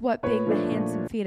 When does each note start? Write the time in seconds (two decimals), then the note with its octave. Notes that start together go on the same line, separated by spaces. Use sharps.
0.23 A#2 B4 C#5
0.47 F3 A3 D4
0.71 A#2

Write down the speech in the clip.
what being the hands and feet